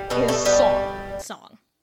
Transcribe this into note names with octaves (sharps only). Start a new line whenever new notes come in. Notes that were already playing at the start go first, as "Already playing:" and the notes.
Already playing: G3
B2 B3
A3
G3 B3